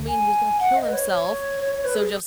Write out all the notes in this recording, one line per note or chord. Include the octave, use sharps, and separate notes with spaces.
G#5
F#5
D#5
B4
C#5
C#5
C#5
C#5
B4
G#4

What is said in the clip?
mean. He was gonna kill himself. So Jeff's